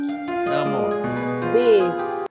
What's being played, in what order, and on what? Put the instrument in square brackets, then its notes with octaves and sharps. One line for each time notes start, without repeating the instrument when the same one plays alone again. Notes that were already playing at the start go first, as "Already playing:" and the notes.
Already playing: [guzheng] G5
F5
[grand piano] F4 [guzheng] F5
[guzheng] D#5
[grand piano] G#3 [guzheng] D5
[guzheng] G#4
[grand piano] B2
[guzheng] B4
[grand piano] F4 [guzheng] C5
[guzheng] B4
[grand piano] F4 [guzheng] G#4
[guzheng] G4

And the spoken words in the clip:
Hum, amo. B,